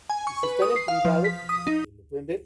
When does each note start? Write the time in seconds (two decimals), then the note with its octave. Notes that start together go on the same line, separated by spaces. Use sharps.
0.10 G#5
0.27 C#6
0.43 B4
0.62 D#6
0.76 C7
0.88 F5
1.05 F3
1.24 B6
1.49 D#6
1.67 D#4